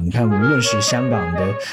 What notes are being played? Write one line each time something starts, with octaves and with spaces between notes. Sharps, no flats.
F4
G#4
A#4
C#5
D#5
C#5
G#4
D#5
C#5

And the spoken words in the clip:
你看，无论是香港的